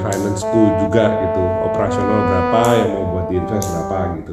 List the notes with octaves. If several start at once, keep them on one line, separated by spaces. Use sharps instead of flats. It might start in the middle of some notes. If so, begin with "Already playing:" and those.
Already playing: F#3
A3
A3
B3
A3
G3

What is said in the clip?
finance school juga gitu operasional berapa yang mau buat diinvest berapa gitu